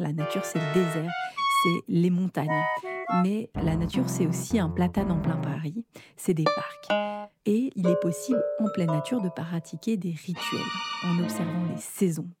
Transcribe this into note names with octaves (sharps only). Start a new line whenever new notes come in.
F4 G4 A4 D5
F4 F#4 A4 A#4 D#5 E5
F5 F#5
C#6
D#5 F#5 A#5 B5
F#4 E5
F5 A5 C#6 E6
G#1 D2 G#2
C3 F3 G3
F2
F1 C2 G3
C3 D#3 F3 F#3
D5
G#3
G#4 C5 D5 C6
A4 A#4 C5 D5
E6
C5 E5 B5 D6
A5
A#5 D6 D#6 F#6
A2 F3 D#4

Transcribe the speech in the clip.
la nature, c'est le désert, c'est les montagnes. Mais la nature, c'est aussi un platane en plein Paris, c'est des parcs. Et il est possible en pleine nature de pratiquer des rituels en observant les saisons.